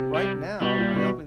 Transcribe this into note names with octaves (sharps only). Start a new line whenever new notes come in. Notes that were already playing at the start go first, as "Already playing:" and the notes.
Already playing: C3
G3
B2 G3
A#2
B2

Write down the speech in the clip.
right now. I'm helping